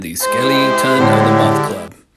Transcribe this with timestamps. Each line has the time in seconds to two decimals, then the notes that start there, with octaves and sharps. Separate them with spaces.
0.22 G#3 E4 G4 C5
0.98 A2 D3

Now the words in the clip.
the Skeleton of the Month Club.